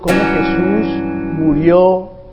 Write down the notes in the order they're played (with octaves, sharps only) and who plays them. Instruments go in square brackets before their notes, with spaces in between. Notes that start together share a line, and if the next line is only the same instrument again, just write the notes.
[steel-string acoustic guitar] G2 E3 F#3 C#4 F#4